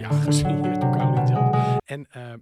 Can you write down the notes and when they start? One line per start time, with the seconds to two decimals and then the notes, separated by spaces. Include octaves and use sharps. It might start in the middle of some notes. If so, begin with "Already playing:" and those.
Already playing: A2
0.10 D3
0.27 D3
0.44 F#3
0.64 F#3
0.81 C3
0.99 C3
1.17 B2
1.35 G#3
1.53 G#3